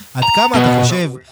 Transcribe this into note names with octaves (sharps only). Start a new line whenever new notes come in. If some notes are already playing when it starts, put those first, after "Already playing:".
A#5
B2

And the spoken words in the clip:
עד כמה אתה חושב,